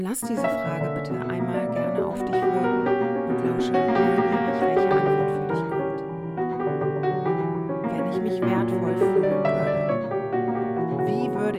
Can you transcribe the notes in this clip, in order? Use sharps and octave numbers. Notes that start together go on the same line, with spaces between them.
A#3
C#4
E5
C#4
D3
D3
C#4
B2
B2
A#3
B2 D5
A#3
D5
C#4
G3 D5
B3
F#4
B2
F#4
B2 G4
B3
A#4
B2
C#4 G4
A#3
C#4
B2
B2
B2
C#4 F#4
A#3
G4
A#3
A#3 G4
A#3
C#4
C#4 F#4
G3 G4
D3 G4
D3 G4
D3
C#4
E3 A#4
E3
G4
C#4
C#4
E3
E3
B3 F#4
B3
G4
D3
D3 G4
D3
F#4
F#3
E3 G4
E3
E3
C#4
A#3
C#4
F#3
F#3
A#2
A#2
F#3
F#3
G3 G4
G3
D5
C#4
D3 E5
D3
D5
D3
A#2 C#5
A#3
G4
A#3
A#2 F#4
A#3
G4
A#3
E3 F#4
C#3
F#4
C#3
B3
B3